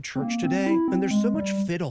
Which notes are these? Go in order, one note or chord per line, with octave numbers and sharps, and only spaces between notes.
C4
A#3
C4
E4
C4
G#3
G3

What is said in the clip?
church today and there's so much fiddle